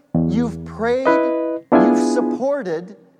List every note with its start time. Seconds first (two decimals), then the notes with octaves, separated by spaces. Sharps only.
0.14 E2
1.06 E4 B4 D#5
1.72 B3 D4 E4 F4 G#4 G#5